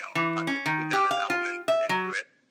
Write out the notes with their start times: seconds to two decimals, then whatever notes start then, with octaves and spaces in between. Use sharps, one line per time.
0.15 E3
0.47 C#4
0.66 D#3
0.93 G4
1.11 F5
1.30 F4
1.68 E5
1.89 F#3